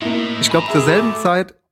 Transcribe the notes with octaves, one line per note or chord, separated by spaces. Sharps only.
A2 A#3 D#4 E4
G#5 A#5 B5
F#2 B2 G#4 E5
A3 D6